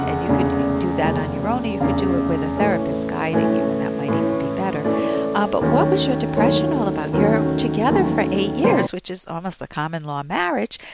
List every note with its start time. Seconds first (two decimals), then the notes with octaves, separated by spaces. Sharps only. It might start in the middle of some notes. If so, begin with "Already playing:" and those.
Already playing: F1 E2 C#3 F#5
0.28 F1 E2 C#3
1.04 F1 E2 C#3
1.80 F1 E2 C#3 F5
2.57 A2 E3 A3 C#4
3.33 A2 E3 A3 C#4
4.08 A2 E3 A3 C#4
4.84 A2 E3 A3 C#4 D5
5.61 D#2 D#3 F#3 A3 C#4
6.37 D#2 D#3 F#3 A3 C#4 C#5
7.13 D#2 D#3 F#3 A3 C#4
7.89 D#2 D#3 F#3 A3 C#4
8.64 C3 E3 G3 C5